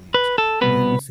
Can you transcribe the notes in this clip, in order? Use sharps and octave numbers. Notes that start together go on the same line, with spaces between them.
B4
A4
C2 B2 B3 B4